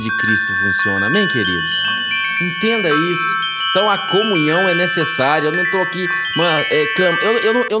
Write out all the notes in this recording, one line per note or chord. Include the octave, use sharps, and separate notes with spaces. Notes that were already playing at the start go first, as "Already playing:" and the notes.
Already playing: C#6 F#6
G6
A6
G6
C#6 F#6 A6
G6
F#7
G7
F#7
F#7
C#6 G6 E7
F#7
D7
C#7
D7
C#6 E6 G6
G7
F#7
G7
C#6 F#6 G7
F#7
E7
D7
A6
G6
G6
C#6 G6
A6
B6
A6
C#6 G6
G7
F#7
E7
D7
C#7
B6
A6
G6
D6 G6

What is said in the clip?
de Cristo funciona, amém, queridos? Entenda isso. Então a comunhão é necessária. Eu não estou aqui. É, eu, eu, não, eu